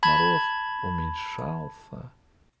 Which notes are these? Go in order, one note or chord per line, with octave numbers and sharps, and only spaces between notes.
A5 B5 G#6